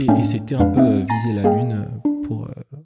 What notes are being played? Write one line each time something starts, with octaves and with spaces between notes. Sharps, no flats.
A2 A3 A#3 C#4 D4 G5
F2 G#3 D4 B4 F5
B3 C4 D#4 D#5 E5 F#5
G#5 A#5 A6 A#6 C7 D#7
A#3 G#4 D#5 F5 G5
D4